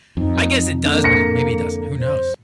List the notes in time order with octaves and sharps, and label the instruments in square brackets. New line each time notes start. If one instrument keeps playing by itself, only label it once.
[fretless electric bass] F2 [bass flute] D#4
[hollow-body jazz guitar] D3 D4 [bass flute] A#3
[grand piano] A#6 C#7
[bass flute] C5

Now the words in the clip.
I guess it does, but it, maybe it doesn't. Who knows?